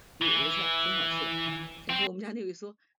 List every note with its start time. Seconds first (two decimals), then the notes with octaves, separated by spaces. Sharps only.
0.22 E3
1.90 C4